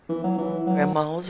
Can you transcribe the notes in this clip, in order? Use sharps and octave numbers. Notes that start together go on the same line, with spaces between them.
E3
F#3
E3
F#3